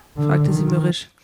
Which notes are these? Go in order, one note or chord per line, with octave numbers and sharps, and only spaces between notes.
D3
D#3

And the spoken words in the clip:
fragte sie mürrisch.